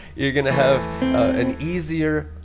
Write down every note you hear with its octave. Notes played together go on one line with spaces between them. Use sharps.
E3 A3
C4